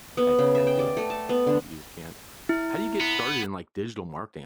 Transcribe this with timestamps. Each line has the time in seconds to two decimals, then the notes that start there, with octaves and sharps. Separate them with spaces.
0.17 B3
0.39 C#3
0.55 E5
0.67 G5
0.79 D5
0.97 A3
1.10 A5
1.29 B3
1.47 D3
2.49 E4
3.00 B3